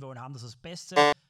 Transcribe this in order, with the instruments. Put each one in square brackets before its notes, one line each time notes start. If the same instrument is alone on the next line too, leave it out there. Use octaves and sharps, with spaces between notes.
[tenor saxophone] D3